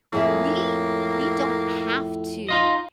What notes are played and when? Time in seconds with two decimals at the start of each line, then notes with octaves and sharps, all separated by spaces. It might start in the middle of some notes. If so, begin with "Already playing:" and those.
0.13 F2 A2 A#3 G#4 E5
2.49 D#4 F4 D#5